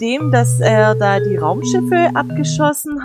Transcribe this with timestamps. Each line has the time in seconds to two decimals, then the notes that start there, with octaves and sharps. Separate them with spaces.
0.20 B2
0.63 A4
1.17 G#4
1.62 B3
2.30 D#3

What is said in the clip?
dem, dass er da die Raumschiffe abgeschossen